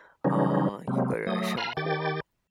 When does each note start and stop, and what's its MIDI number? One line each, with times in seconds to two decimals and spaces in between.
0.24 0.68 49
0.24 0.68 52
0.24 0.68 54
0.24 0.68 55
0.24 0.68 61
0.24 0.68 63
0.87 1.13 48
0.87 1.13 54
0.87 1.13 56
0.87 1.13 58
0.87 1.13 60
1.27 1.55 54
1.27 1.55 57
1.27 1.55 87
1.57 1.73 77
1.57 1.73 80
1.57 1.73 82
1.57 1.73 83
1.57 1.73 89
1.77 2.20 51
1.77 2.20 67
1.77 2.20 79
1.77 2.20 93